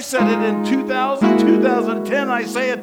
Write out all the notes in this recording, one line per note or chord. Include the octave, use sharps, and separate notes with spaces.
G#3 D#4 F4
G#3 A#3 E4 F#4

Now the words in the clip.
said it in 2000, 2010. I say it